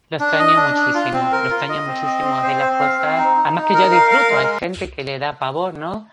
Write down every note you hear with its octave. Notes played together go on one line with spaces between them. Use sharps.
D4
D#5
D4
D4
F4
C4
A#4
F4
D#5
C4
D#5
C4
C5
C4
F5
C4
D#4
D#4
D#4
A#4
F5
A#4
G#3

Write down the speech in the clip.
Lo extraño muchísimo, lo extraño muchísimo de las cosas. Además que yo disfruto, hay gente que le da pavor, ¿no?